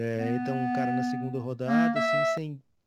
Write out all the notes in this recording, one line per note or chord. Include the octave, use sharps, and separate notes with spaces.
B3
A#3
E5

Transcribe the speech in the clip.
É, então, um cara na segunda rodada, assim, sem.